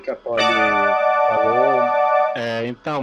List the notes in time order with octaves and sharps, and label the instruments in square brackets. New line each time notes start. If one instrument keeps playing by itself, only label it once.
[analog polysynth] D5 D#5 F#5 A5 D6